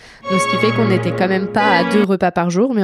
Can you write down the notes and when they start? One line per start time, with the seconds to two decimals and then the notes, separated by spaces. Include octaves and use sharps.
0.25 A#2 G#3 C#4 C#5 C#6
1.58 B2 A#3 C#4 B4 B5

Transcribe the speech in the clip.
Donc ce qui fait qu'on n'était quand même pas à deux repas par jour, mais